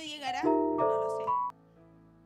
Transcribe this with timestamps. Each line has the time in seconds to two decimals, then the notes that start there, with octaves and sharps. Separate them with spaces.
0.06 F#7
0.27 F#5
0.43 D#4 F4 G4 A#4 E5 A#5
0.78 A4 C5 D5 E5 A#5 D6
1.27 B5 C#6